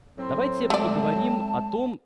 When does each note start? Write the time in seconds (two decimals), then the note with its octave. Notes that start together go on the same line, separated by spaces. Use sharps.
0.18 A2 F#3 C4 C5 C6
0.70 G#3 A3 D5 E5 A5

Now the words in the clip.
давайте поговорим о том,